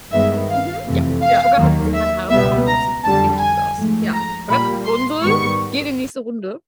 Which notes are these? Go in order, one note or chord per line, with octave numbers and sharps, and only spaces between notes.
G2 D#3 G#3 B3 E5
F5
F2 C3 E3 A3
F5
D#2 D#3 F#3 A#3
E5
C#2 B2 G3 B3 E5
A#5
F2 D3 G3 A5
G#5
G#2 F3 A3
A#5
A#2 G3 A#3 B5
C6
G#2 D#3 G3 B3 C#6